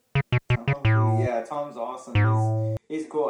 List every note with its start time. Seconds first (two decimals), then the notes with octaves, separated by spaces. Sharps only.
0.15 C#3
0.32 B2
0.50 B2
0.68 C#3
0.85 A2
2.15 G#2
2.25 A2